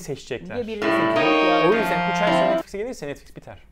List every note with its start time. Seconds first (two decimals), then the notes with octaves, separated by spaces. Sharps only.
0.82 A2 G3 E4
1.16 A#3 D#4 C#5 D#5 G5
1.72 F#2 F3 F4
2.27 C4 E4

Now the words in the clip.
seçecekler. Ya birini seçecek ya O yüzden 3 ay sonra Netflix'e gelirse Netflix biter.